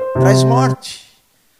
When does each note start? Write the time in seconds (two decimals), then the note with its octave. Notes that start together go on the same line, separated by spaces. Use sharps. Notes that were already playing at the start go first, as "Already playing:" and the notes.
Already playing: C5
0.15 C3